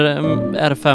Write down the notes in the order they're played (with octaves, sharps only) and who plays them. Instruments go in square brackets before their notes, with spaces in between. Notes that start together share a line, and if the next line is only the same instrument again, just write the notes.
[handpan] A#2 G3 C4 D5